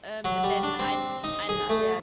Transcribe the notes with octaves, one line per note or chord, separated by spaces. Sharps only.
F#3
G3
D4
C4
D#4
G#4
A3